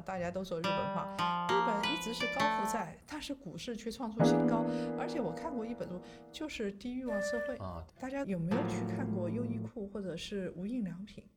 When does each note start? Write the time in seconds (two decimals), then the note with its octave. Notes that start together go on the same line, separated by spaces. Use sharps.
0.64 G3
1.19 F3
1.49 A#3
1.83 B4
2.20 D5
2.40 A3
4.19 E3 A#3 B3 D4 G#4
7.08 D5
8.51 A2 F3 F#3 A#3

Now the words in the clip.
大家都说日本话，日本一直是高负债，但是股市却创出新高。而且我看过一本书，就是《低欲望社会》啊。大家有没有去看过优衣库或者是无印良品？